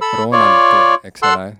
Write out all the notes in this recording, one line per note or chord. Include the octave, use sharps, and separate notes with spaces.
A4 B5 E6
F4 C#5 D5
A4 F#5 C6 E6